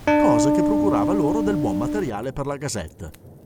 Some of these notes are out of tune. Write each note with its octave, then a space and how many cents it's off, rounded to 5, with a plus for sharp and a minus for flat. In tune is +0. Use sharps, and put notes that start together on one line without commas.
D4 +25